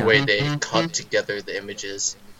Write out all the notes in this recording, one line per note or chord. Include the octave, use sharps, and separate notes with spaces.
C#3
C#3
D3
E3